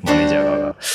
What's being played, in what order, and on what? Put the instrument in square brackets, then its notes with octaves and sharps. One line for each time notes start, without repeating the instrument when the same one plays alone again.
[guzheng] G3 D4 F#4 C5